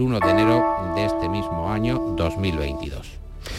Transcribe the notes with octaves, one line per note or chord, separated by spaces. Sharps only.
E4 D5 E5 A5 C#6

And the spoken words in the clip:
1 de enero de este mismo año 2022.